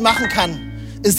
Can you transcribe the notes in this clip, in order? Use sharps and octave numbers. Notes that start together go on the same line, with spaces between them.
C7
G6
A#6
C#7
G7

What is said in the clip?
machen kann, ist